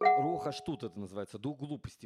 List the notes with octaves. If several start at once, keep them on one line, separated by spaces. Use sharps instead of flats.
G#4 E5 F#5